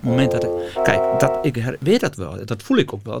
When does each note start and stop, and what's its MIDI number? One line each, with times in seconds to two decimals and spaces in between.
0.07 0.66 41
0.76 1.45 60
0.76 1.45 66
0.76 1.45 70
0.76 1.45 76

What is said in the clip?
het moment dat ik, kijk, dat, ik weet dat wel, dat voel ik ook wel,